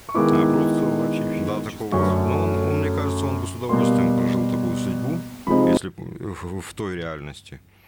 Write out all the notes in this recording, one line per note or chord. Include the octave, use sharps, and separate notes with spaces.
C#6
D#3 G#3 B3 E4 D6
F#2 D3 F#3 A3 C#4 C#6
B2 G3 A#3 C6
C3 F3 G#3 C4 D#4 B5